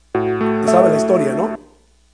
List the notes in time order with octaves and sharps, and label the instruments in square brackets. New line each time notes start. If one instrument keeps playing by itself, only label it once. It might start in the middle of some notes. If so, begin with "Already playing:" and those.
[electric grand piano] A2 [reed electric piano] F#4
[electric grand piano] A3
[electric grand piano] A3 [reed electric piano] E5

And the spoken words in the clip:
Te sabe la historia, ¿no?